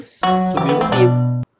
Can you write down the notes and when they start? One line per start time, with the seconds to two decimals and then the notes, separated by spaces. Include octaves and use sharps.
0.23 F#3 F#4
0.57 E3 G4
0.69 B3
0.81 C4
0.91 B2 D4